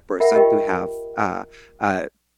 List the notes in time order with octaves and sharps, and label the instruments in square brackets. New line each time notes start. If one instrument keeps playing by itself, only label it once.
[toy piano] A#4 E5 F#5 B5
F4 G4 A#4 D#5 G5 B5